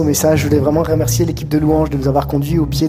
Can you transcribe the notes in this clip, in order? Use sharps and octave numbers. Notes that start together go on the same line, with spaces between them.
F#2
F1 D2 G#2
A#1
D2
C#2
B1 C#3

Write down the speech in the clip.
au message, je voulais vraiment remercier l'équipe de louanges de nous avoir conduits au pied